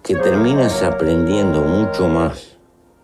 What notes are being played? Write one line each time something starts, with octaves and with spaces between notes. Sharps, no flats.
C#5
C3 F#3 A#3 G#4 C5
A#4 C#5
C5 D#5
A#4 C#5
D#3 G#3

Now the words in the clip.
que terminas aprendiendo mucho más